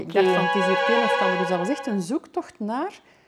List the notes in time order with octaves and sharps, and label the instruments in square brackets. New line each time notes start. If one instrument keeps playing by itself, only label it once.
[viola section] B4 C#5 G#5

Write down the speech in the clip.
Ik dacht van, het is hier het een of het ander. Dus dat was echt een zoektocht naar